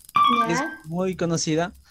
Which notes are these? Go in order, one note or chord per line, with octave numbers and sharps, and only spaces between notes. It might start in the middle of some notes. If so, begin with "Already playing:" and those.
D6
C#6
D6
G6